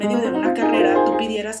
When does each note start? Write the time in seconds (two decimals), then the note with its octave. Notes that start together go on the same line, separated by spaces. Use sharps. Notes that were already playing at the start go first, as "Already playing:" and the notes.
0.03 G#3
0.13 A#3
0.24 C4
0.34 D#4
0.44 C4 F4
0.61 D#4 G#4
0.74 C5
0.78 F4 A#4
0.95 G#4 C5
1.12 G#4 C5